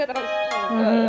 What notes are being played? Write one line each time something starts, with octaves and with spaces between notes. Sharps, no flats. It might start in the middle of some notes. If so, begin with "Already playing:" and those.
C4 D#5 G#5
F5 C#6 F6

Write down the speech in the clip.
это раз, ну, mm-hmm.